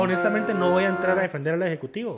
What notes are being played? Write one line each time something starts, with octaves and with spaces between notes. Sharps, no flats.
F3 F4
C#3
F#2
F#2
F3